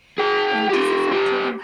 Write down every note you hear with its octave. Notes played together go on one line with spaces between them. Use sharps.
G#4 G5
F4 G4
B3 G4